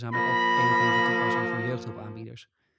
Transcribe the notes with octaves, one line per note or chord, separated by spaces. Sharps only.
F3 A#3 B5 A#6